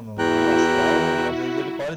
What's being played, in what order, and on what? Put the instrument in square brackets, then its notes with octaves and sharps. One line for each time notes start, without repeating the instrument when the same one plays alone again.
[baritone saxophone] E2 [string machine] E4 F#4 [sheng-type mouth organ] G5 A#5 F#6